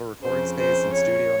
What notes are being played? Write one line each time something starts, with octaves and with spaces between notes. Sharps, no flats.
F2 C#3 C5
C5
C#5